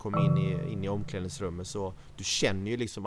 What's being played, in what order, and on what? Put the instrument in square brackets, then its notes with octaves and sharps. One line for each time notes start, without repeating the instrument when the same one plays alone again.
[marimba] C#3 E3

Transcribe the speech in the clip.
kommer in i, in i omklädningsrummet så Du känner ju liksom